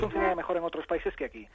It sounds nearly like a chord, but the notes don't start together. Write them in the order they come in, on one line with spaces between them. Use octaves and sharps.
E4 G4 F4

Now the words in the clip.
funcionaría mejor en otros países que aquí.